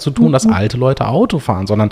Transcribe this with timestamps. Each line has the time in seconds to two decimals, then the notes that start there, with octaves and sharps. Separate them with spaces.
0.17 A#3
0.42 A3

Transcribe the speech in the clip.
zu tun, dass alte Leute Auto fahren, sondern